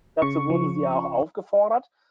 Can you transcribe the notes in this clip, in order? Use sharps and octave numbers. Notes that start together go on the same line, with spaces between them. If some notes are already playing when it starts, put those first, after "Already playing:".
C#3 C#6
F3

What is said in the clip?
Dazu wurden sie ja auch aufgefordert.